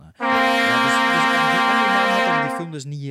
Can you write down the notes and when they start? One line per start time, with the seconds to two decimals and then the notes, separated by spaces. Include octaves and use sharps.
0.22 A#3 C4